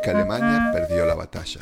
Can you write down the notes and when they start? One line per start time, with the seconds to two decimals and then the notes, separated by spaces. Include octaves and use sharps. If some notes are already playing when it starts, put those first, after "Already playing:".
Already playing: D#5
0.14 G#3
0.39 A#3
0.65 D#5
0.89 D5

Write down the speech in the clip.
que Alemania perdió la batalla.